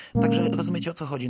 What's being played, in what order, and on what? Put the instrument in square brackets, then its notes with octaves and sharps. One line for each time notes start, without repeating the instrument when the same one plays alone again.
[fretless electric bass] A#2 G#3 C#4 [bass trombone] A#3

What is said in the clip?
Także rozumiecie, o co chodzi.